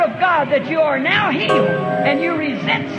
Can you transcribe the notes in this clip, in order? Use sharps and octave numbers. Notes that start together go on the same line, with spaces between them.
G#4 C5 D#5 F#5 C#6 G6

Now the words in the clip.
of God, that you are now healed, and you resent